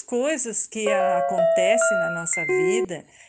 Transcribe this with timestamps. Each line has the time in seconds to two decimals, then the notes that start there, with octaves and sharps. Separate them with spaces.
0.86 C#5
1.00 F5
1.38 E5
1.67 E5
1.81 F6
2.33 C7
2.49 F#4